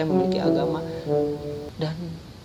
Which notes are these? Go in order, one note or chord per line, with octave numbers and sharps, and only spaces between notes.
F#3
E3
D3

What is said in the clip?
yang memiliki agama. Dan